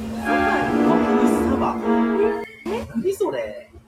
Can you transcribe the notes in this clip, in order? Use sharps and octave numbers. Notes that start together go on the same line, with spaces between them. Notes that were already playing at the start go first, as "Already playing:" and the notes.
D4 F#4 F5 G5 G#5
A#3 B3 D4 E4 F4 G#4
A#3 E4 G#4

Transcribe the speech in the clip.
堺？和風スタバ。何それ？